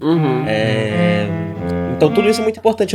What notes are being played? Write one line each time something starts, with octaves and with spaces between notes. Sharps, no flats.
D#3
B2
F3
E3
F2
A#3